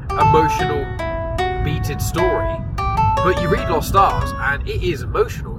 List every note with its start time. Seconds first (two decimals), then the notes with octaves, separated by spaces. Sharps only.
0.10 G4
0.20 A4
0.59 F#4
0.99 E4
1.38 F#4
2.18 E4
2.78 G4
2.97 A4
3.17 C#5
3.37 D5
3.57 C#5 E5
3.97 C#5
4.10 B4
4.21 C#5